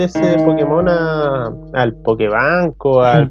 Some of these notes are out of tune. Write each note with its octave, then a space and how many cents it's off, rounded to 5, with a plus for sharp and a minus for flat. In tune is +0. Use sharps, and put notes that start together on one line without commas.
D#3 +30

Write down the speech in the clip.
ese Pokémon a- al Pokébank o al.